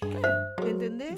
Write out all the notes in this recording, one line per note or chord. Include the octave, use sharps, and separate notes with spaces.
G2 G#4
C5 E5
F#3 G#3 A#3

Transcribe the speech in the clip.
Claro. ¿Entendés?